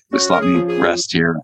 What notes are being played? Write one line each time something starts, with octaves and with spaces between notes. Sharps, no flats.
C#4 F#4
A#4
G#4
F3
G#4